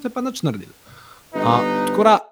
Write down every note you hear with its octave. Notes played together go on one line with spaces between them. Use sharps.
G1 D#4 B4